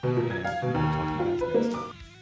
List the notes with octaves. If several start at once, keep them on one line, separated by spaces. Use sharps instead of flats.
B2
A#2
G#6
F5
B2
D#2
F4
B4
A#3
D6